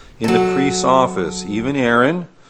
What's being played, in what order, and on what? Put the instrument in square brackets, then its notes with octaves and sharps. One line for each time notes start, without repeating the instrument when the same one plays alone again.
[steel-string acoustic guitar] F#3 A4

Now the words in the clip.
in the priest's office, even Aaron,